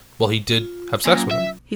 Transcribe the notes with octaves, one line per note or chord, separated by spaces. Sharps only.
F4
A#2 F#3 C#4 F4
E5